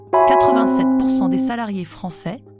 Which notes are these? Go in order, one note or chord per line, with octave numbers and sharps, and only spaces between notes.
F#4 C#5 E5 G#5 B5 C6
C4